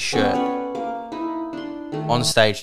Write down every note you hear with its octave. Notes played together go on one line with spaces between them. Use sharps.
B3 C#4 A4 G5
C#4 B4 C#5 D5
A#3 D6
D#4 E4
D4 C6
D#3 A3